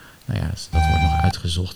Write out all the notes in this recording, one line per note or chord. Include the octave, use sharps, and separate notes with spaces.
D#2 G5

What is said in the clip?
Nou ja, dat wordt nog uitgezocht.